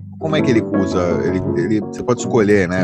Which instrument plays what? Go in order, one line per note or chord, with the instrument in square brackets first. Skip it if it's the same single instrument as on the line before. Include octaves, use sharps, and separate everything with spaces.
[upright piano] G2
E3 A3 C#4 E4
G2
E3 A3 C#4 E4
F#2
C#3 F3 A3
F#2
C#3 F3 A3
F#3
A#3 C#4 F#4
F#3
A#3 C#4 F#4
A2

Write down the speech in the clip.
como é que ele usa? Ele, ele, você pode escolher, né?